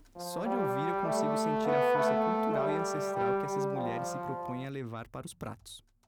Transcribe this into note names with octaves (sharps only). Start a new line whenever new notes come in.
F3
G3
A3
B3
A3
G3
G3
G3
F3